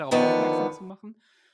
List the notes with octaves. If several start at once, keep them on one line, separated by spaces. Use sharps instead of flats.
D3 D#3 F3 B3